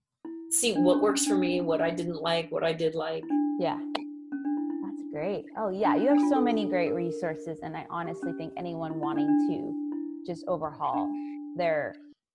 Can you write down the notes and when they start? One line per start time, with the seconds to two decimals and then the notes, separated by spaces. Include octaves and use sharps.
0.25 E4
0.76 D4
0.93 C#4
1.09 C#4
1.26 D4
3.23 E4
3.30 D4
4.32 C#4
4.45 D4
4.57 E4
4.70 E4
5.85 D4
5.98 C#4
6.10 D4
6.23 F4
6.36 A4
6.86 A#4
8.05 G4
8.22 C#4
8.90 E4
9.03 E4
9.16 D4
9.28 D4
9.92 E4
10.94 D4